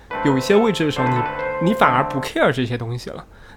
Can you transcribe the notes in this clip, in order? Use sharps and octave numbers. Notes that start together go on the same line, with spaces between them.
D3 A3 C4 B4
A4
D3 A3 C4 C5
B4
A4
B4
C5
D3 A3 C4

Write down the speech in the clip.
有一些位置的时候，你 你反而不 care 这些东西了，